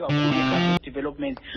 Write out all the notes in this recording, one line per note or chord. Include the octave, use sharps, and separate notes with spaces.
D3
C3
F3